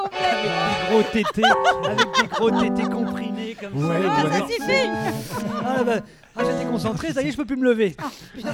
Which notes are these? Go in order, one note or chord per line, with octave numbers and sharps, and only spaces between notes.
F#4 A4 C#5 D5 D#6 F#6
G4 C5 A5 A#5 C#6
G3 B3
C#4 D#6
A3 G#5
G#3 A#3
E3 B3 B4 C#5